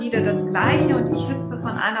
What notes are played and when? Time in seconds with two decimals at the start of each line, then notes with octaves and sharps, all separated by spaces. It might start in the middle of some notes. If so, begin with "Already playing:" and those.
Already playing: C4 D4
0.13 G2 D#3 F#3
0.62 E2 C3 D#3 F#3 C4 D4
0.78 D#4 F4
1.12 A2 E3
1.63 B2 F#3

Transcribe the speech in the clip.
wieder das Gleiche und ich hüpfe von einer